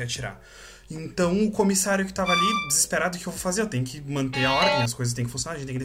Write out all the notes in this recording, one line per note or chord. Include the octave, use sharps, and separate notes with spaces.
D6
C#4
D5 D#5 A5